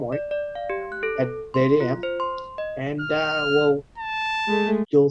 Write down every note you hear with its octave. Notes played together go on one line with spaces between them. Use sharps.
D5
D5
F5
G4
F#6
A4
C6
F4
C5
C6
D#5
F6
A5
G#3 A3